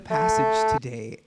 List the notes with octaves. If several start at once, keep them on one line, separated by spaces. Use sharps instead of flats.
A3